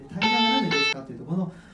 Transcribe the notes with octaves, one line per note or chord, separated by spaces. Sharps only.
A4
A4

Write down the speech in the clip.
で対談がなぜベースかというとこの